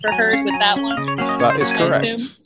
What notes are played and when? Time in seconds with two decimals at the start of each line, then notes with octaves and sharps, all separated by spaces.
0.08 A#5
0.12 F#3 G#5
0.33 C#4 F5
0.50 A#5
0.54 F#3 G#5
0.76 C#4
0.91 F5
0.97 C#3 D#5
1.08 C#5
1.18 F#3 A#3 C#4 F5
1.29 D#5
1.40 C#3 C#5
1.50 C5
1.61 F#3 A#3 C#4 C#5
1.71 G#5
1.82 C#3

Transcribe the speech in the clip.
for herd with that one. That is correct.